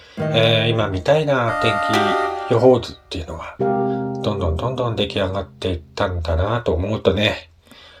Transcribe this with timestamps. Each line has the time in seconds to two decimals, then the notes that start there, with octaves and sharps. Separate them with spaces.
0.17 A2 D#3 D#5
1.47 D4 D#5 F5
1.93 F#4 G4
3.59 C3 G#3 G4 A#4 F5